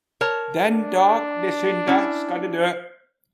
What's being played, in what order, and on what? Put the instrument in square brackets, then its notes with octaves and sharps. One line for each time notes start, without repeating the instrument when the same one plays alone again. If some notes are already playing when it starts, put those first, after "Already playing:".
[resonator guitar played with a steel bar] A#4 C#5 A5
[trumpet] D4
[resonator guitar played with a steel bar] C#4 E4